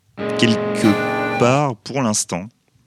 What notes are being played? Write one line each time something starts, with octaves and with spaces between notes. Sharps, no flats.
F#2 A#2 G#3
G#3 D4 G5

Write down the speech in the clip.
quelque part, pour l'instant,